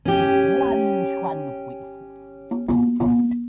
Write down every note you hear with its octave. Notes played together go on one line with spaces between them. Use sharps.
C#4 G4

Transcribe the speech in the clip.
完全恢复了。